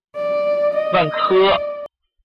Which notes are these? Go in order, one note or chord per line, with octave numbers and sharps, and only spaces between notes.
D5
D#5
D5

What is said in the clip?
万科